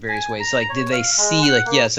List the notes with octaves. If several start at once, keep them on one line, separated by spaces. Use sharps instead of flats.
G#5
A#5
C#5
F5
G#3
F#5
A#3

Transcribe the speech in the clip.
various ways. Like, did they see like, yes,